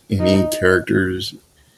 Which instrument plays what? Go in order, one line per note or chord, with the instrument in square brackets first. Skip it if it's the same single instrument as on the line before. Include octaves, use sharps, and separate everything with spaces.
[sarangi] D#4